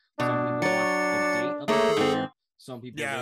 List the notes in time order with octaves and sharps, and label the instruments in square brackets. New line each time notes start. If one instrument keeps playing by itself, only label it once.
[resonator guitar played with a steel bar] B2 [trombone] D4
[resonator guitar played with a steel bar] F#3 C#5 [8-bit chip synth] A6 C#7
[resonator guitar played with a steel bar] A3 A#3 C#5 [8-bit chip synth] G#4 A4
[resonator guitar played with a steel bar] G#2 C4